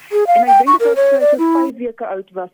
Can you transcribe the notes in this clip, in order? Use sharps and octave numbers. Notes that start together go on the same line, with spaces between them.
G#4
F5
G5
C#6
A#4
C#5
D5
E4